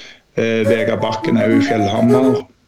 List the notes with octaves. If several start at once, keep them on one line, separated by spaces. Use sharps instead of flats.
C#5
D5
A5
E4
D#5
C#4
F5
F5
E5
G#4
G#4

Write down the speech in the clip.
Eh, Vegard Bakken er jo i Fjellhammer.